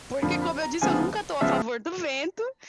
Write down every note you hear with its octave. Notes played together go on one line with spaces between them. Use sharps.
F2 D3 F3 A#3 B5
B5
A#5
D2 C#3 F3 G#3 B3 G#5
C#3 F3 G#3 B3 E5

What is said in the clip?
Porque, como eu disse, eu nunca estou a favor do vento.